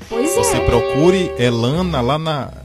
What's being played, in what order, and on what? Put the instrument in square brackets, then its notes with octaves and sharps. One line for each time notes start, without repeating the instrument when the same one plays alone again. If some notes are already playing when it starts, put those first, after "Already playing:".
[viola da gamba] G4 C#5